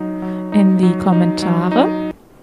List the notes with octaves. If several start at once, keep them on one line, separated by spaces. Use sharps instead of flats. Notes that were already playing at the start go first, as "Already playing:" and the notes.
Already playing: F#3 D#4
F#3
D#4
F#3
D#4
F#3
D#4